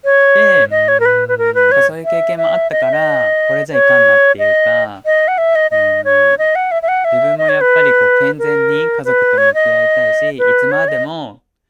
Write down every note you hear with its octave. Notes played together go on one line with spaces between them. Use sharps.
C#5
D#5
C#5
A#4
B4
B4
A#4
B4
C#5
E5
E5
D#5
E5
D#5
C#5
D#5
D#5
F#5
E5
D#5
D#5
C#5
D#5
F#5
E5
E5
F#5
E5
D#5
C#5
B4
A#4
B4
C#5
D#5
B4
C#5
D#5